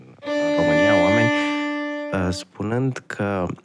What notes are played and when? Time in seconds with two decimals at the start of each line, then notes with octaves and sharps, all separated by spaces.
0.23 D4 D5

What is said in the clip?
în România oameni uh, spunând că